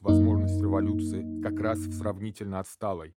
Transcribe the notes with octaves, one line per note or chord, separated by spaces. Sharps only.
F#2 A#3 D#4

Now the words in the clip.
возможность революции как раз в сравнительно отсталой